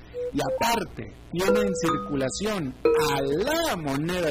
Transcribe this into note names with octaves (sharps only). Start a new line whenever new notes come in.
B4
C#4
C5
A#5
B4
D#6
A#4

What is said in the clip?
y aparte tiene en circulación a la moneda